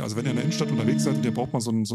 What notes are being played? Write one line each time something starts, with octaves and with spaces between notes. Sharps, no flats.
D3 A3 D#4 A6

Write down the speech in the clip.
Also wenn ihr in der Innenstadt unterwegs seid und ihr braucht mal so einen, so